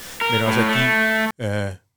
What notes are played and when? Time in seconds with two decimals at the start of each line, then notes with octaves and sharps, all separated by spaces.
0.21 A#4
0.47 A2
0.69 A3